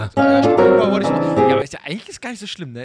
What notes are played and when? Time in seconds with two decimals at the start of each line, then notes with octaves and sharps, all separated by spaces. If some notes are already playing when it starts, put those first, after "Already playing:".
0.17 C#4 D#5 F5
0.43 D4 F4 A4 D5
0.57 F#3 G3 C4 F#4 A#4 C#5
0.83 G3
1.03 C#3 E3 C4 D4 D#4
1.36 C4 G4 G#4